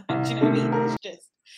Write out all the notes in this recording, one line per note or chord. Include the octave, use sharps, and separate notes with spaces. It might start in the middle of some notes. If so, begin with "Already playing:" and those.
C2
C3 D#3 A3
A#4